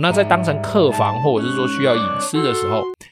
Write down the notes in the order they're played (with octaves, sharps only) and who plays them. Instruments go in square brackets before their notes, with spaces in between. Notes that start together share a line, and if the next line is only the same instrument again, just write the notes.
[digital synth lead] G#2 [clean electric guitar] G3 E5 A#5
[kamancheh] A5
[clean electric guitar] C#4 [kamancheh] C#6 F#6
[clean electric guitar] C2 C#5 [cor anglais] D4
[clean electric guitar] F#4 [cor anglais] A4 [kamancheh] C6